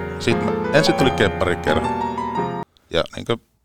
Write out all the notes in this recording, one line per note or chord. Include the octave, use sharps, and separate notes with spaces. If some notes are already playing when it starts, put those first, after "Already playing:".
Already playing: E2 C#3 F#3 A#4
G#2 F3 A#3 G#4
A4
B4
C#5
G5
E2 C#3 F3 G5
B2 G3 A#3 G#5
A5
A#5
B5
C3 F3 G#3 A#5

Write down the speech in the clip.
sitten ensin tuli kepparikerho ja niin